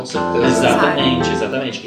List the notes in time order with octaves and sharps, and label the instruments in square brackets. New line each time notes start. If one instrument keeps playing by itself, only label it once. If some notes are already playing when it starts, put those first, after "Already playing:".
[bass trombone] F2 [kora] C4 D4
[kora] D4 E4
D#4
D4 E4
[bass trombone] E2 [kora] D#4 F4
[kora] G4 A4